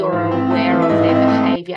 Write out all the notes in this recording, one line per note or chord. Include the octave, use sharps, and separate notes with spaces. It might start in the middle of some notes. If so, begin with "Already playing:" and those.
Already playing: E3 E5
G#2
C4
A3
E3
E5
G#2 D#5
C4
D#5
A3